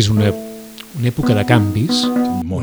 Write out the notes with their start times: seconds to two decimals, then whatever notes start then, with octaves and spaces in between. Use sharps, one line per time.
0.17 A3
1.23 B3
1.50 D#4
1.89 B3
2.03 B3
2.16 B3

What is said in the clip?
és una, una època de canvis, Molts.